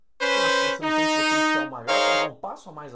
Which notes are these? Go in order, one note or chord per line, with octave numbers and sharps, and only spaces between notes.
C#4 B4 C5
D#4
D#4 G#4 A#4 C5 C#5 F5